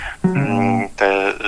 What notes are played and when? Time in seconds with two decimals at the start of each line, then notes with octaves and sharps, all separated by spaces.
0.24 F#3
0.36 C#3
0.47 A#2